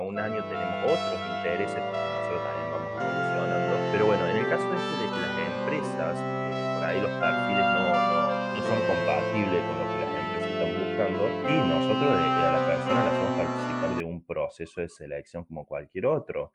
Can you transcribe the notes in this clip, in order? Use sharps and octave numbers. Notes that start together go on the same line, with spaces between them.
G2 E3 A3 E5
F5
E5
F5
A2 E3 G3
E5
C3 F3 A3 F5
A4
B2 G3 G4
A4
B4
C5
C3 G3
E5
E5
C5
B2 G3 F5
D5
C5
A2 F3 A3
A4
G2 F3 A3
E5
F4
E4
C3 G3 C4
B3
B2 A3 C4
C4
D4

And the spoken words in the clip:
un año tenemos otros intereses porque nosotros también vamos evolucionando. Pero bueno, en el caso de este de que las empresas, eh, por ahí los perfiles no, no, no son compatibles con lo que las empresas están buscando y nosotros eh, a la persona le hacemos participar de un proceso de selección como cualquier otro.